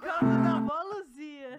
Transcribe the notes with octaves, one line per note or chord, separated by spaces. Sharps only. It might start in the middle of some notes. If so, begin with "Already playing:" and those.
C3 A3